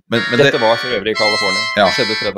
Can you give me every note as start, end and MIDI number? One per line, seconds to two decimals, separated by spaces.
0.13 0.45 63
0.13 0.45 64
0.13 0.45 70
0.13 0.45 73
0.13 0.45 77
0.51 0.97 61
0.51 0.97 65
0.51 0.97 67
0.51 0.97 74
0.51 0.97 78
0.51 0.97 85
1.15 1.73 76
1.15 1.73 84
1.84 2.27 55
1.84 2.27 69
1.84 2.27 79
1.84 2.27 81
1.84 2.27 83
1.84 2.27 85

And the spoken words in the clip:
men, men Dette det, var for øvrig i California. Ja, det skjedde 3.